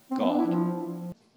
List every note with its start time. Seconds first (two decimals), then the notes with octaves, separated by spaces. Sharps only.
0.11 C4
0.20 B3
0.29 D4
0.38 E4
0.47 F3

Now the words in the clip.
God.